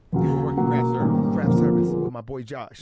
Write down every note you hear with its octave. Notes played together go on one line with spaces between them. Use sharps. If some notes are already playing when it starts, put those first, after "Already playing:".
D#2 C#3 F#3
B2 F#3 A#3
G#2 D#3 G3 A#3 C#4
G1 F2 D3 F3 A#3
F3 G#3 B3